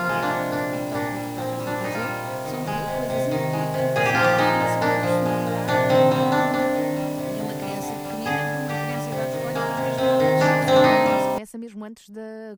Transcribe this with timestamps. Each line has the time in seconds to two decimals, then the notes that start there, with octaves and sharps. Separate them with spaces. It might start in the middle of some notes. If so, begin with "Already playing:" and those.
Already playing: C3 F3 A#3 F4
0.09 G#3
0.22 D4
0.30 C3
0.51 A#2 D4
0.73 G3
0.94 A#2 D4
1.16 G3
1.37 A#2 C4
1.59 G3
1.67 D4
1.80 A#2 D#4
1.95 F4
2.03 G3
2.24 C3
2.45 D#3
2.67 G#3
2.88 C3
3.10 C3
3.31 D#3
3.53 G#3
3.74 C3
3.96 A#2 G#4
4.06 G4
4.15 F3 F4
4.24 G4
4.38 G#3 D#4
4.60 A#2
4.81 A#2 D4
5.03 F3
5.25 G#3
5.47 A#2
5.68 C3 D4
5.89 D#3 C4
6.11 G3 C4
6.32 C3 D4
6.54 C3 D4
6.75 D#3
6.96 G3
7.18 C3
7.40 D3
7.62 G3
7.82 D3
8.05 G3
8.26 D3 G#4
8.47 G3
8.69 D3 G4
8.90 G3
9.12 C3
9.33 D#3
9.55 G#3 A#3
9.77 C3
9.98 C3 C4
10.20 D#3
10.40 G#3 D4
10.62 C3
10.68 C4
10.76 D4
10.84 C3 D#4
11.06 G3